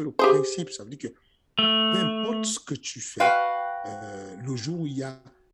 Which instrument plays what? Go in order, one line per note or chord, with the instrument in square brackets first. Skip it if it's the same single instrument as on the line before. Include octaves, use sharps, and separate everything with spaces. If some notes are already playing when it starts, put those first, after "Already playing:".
[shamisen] G4 G#4 C5
[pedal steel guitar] A3
[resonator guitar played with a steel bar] F#4 B4 F5 G5